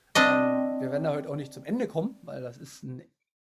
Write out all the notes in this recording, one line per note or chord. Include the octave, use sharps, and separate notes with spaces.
C4 D4 D#5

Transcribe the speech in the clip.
ähm, wir werden da heute auch nicht zum Ende kommen, weil das ist ein